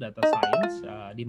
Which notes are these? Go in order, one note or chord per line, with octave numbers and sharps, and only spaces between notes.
D#4
A5
F#5
E5
F4